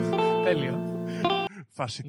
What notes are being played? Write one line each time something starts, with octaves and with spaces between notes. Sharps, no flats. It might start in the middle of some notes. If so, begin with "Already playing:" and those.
Already playing: A#2 F3 A3
G4
A4
F4
G4